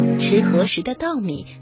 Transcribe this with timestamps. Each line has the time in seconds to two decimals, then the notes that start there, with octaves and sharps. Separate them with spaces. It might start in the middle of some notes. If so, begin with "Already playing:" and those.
Already playing: C#3 F#3 A#3 C#4
0.28 A5